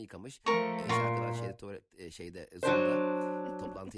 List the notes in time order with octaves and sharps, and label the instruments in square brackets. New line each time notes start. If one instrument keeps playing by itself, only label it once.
[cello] F3 A3 [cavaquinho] A#4 C#6
[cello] A#2 [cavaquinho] F4 A#4 C#6
[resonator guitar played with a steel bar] F#3 D4 C5